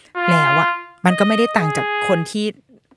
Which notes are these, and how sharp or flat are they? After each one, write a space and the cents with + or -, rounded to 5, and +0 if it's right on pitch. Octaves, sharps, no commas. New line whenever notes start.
F4 -10
D#5 -5
G#4 +0